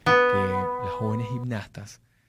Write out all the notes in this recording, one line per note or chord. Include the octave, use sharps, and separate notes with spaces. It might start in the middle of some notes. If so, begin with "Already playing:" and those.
B3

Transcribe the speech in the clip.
que las jóvenes gimnastas